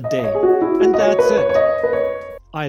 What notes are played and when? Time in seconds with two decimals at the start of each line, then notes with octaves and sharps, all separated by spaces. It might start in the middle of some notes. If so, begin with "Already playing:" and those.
0.04 D#5
0.19 D#5
0.24 C#5
0.35 G#4
0.43 F#4
0.62 E4
0.80 F#4
0.94 D#5
1.00 C#5
1.19 B4
1.37 C#5
1.49 C#5
1.55 D#5
1.83 B4
1.93 C#5